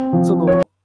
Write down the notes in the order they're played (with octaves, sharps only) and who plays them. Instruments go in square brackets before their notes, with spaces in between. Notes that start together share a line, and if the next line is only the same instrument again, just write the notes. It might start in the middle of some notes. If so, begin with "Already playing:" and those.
Already playing: [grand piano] C4
F3
C#5